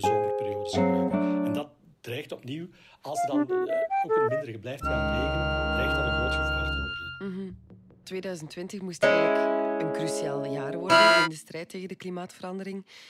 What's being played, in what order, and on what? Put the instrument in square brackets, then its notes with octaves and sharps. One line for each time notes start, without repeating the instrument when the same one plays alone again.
[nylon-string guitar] G#4 C5 G#5
F#3 C4 G#4 F5 F#5
F#3 A3 D4
[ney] F5
D4
F#4
E5
G5
A4
D#5
[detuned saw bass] C#2 [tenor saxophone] D#3 [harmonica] F6
[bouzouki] G#3 C#4 E4
[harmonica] F3 B5 F6 [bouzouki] E4